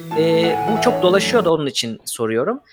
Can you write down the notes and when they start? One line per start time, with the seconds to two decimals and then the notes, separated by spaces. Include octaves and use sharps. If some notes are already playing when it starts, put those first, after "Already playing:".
Already playing: E3
0.11 A2 A5
0.31 A3
0.43 F#5
0.48 A2 G#5
0.67 E3 F#5
0.76 E5
0.86 D4 C#5
1.05 A3
1.23 F#2